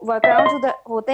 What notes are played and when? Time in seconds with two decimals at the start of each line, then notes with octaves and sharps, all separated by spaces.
0.24 E5
0.31 F5
0.38 D#5
0.46 C6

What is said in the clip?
ورک اراؤنڈ ہوتے